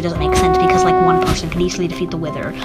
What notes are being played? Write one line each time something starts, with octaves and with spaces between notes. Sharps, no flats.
F#4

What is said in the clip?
doesn't make sense because, like, one person can easily defeat the wither.